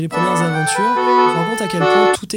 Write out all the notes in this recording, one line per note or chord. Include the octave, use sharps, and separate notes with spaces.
B3 D4 A4 E5
F#5
G5
A4
B4
B3 F#4 A4
B4
A4
D4 F#4 A4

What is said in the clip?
les premières aventures, on se rend compte à quel point tout